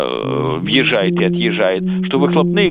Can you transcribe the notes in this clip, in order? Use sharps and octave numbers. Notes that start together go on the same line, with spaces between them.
C3
D#3
F3
F#3
F3